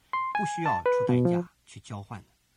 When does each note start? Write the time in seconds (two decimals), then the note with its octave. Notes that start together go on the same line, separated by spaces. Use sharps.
0.13 C6
0.35 G#5
0.66 A5
0.86 B4
1.09 B2
1.25 F3